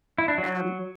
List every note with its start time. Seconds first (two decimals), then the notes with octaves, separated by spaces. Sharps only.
0.18 E4
0.28 D4
0.38 F#3